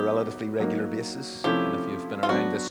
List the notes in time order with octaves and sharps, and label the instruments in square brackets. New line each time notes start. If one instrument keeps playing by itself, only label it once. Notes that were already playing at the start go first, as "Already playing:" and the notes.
Already playing: [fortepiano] F#3 B3 D#4 [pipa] G4
[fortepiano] F#3 A#3 D#4
[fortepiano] C3 F3 A3 C#4 E4 [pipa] G4
[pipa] F4
[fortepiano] F#3 B3 D4 [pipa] F#4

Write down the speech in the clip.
relatively regular basis. And if you've been around this